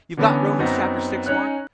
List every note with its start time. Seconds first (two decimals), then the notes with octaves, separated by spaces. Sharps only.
0.17 D3 E3 B3 C#4 A#6
0.59 F#2 B3 C4 D#4 F#5 A#6
1.26 C#4 D#4 C#5 F#6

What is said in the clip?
You've got Romans chapter 6 marked?